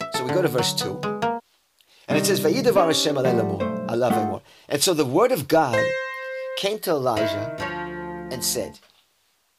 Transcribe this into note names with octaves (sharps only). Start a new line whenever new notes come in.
E5
A4
D3
F#3
B3
G#3
A#3
G2 C3 D#3 G3 D#4
C4 C#4 D#4 G4 C#5
F3 G3 A3 F#4
B1 G2 A3 C5
G#3 A3 F4 A4 F#5 G5
C5 A#6
D#3 D#4 E4
D2 F3 C#5